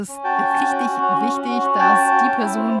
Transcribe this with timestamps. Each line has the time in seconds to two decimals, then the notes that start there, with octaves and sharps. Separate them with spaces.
0.09 C#4
0.24 F#4 G5 A5
0.40 C#4
0.55 F#4
0.71 C#4
0.87 F#4
1.02 C#4
1.17 F#4
1.33 C#4
1.49 F#4
1.64 C#4
1.79 F#4 G5 A5
1.95 C#4
2.10 F#4
2.26 C#4
2.42 E4
2.56 C4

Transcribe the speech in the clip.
es richtig wichtig, dass die Person,